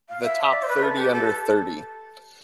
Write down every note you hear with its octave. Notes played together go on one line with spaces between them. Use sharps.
F5
E5
D5
C5
B4
A4
G4
A4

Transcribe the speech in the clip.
the top 30 under 30.